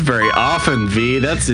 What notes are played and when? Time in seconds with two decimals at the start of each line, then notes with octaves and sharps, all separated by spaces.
0.22 C6 C#6 F#6
0.96 E6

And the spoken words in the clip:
very often, V. That's